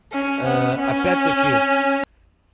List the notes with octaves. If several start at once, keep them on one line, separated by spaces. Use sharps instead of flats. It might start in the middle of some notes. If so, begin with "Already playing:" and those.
C#4
B3
C#4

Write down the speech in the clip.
э, опять-таки,